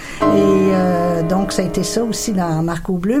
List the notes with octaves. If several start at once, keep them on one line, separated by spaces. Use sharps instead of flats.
G#2 D#3 D4 D#4 E5 C6